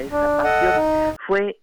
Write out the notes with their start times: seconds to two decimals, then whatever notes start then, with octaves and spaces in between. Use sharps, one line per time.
0.11 D4
0.44 A4 D#5 F#5
0.76 D#4